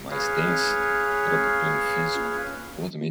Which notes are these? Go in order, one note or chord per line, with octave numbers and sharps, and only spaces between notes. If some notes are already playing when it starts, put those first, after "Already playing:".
G#4 B4 C#5 F5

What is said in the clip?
mais densa, próprio plano físico, como também